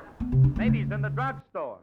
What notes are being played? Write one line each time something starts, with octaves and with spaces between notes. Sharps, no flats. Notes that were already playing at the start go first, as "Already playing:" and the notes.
B3
C3
D4
A3
C#3